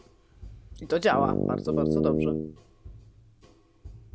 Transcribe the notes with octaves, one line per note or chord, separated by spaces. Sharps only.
G1
D#2